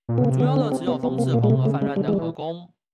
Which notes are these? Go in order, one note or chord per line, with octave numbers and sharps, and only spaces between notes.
A#2
B3
C#3
A#3
C3
D3 B3
C4
C3 C4
B3
B3
A#3
A#2 A#3
G#3
C3 A3
C#3 A3
C#3 G#3
D3 G3
E3 G#3
G3
E3